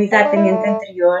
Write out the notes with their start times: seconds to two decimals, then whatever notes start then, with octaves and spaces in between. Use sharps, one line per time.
0.12 C4
0.25 D4
0.36 E4
0.52 A3
0.67 A3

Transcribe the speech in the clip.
exatamente anterior,